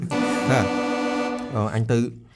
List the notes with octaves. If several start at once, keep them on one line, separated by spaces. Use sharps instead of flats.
B3 D4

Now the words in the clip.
ហ่าអឺអញទៅ